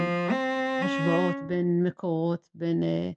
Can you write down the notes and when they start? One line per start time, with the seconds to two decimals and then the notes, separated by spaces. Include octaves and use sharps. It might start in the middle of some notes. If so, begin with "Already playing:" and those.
Already playing: F3
0.31 C4
0.82 C#4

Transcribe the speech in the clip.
השוואות בין מקורות, בין